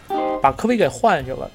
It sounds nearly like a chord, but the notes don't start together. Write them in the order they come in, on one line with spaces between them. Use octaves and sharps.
G4 D#4 C5